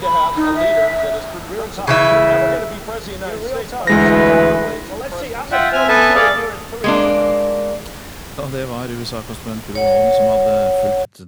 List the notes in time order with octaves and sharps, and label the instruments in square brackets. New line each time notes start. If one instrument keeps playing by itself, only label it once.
[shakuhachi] B5
D#4
E5
[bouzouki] C#3 E3 E5
[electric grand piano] D2 G#3 A#6 [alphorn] E3 [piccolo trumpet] B4
[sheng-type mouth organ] F4 E5 F#5 G5
C4 E5 G#5 F6
B3 A4 B4 E5 G#5 A5
G#4 A4 D5 F5
[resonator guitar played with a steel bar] G#3 A#3 D4
[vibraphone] C#5 F#5